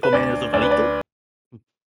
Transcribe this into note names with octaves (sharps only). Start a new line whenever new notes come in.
B4
D2 D5
D2 D5
B4
D5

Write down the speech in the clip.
comer en el sofalito.